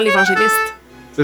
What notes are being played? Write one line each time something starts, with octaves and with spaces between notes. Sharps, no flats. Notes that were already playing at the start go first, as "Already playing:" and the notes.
C#5
G5
F#5
A4